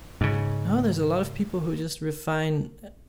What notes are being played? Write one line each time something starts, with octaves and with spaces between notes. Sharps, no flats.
G#2 C#3